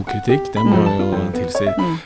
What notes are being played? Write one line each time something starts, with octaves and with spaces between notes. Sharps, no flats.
F#5
G4
B5
F2
A5
F4
F2
B3
C#5
E5
B5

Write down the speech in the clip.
god kritikk. Det må, mm. jo tilsi, mm.